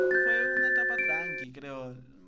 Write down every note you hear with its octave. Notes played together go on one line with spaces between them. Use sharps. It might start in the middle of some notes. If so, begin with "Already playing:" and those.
Already playing: F#4 C5 F#6
A6
G6
A6
D7